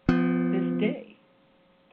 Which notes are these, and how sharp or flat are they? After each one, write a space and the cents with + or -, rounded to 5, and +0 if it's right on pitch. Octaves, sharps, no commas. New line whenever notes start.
F3 +0 B3 +40